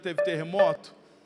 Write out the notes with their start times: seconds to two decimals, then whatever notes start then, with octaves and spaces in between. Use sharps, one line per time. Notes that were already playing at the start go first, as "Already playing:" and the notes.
0.18 D5
0.59 D5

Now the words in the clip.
teve terremoto?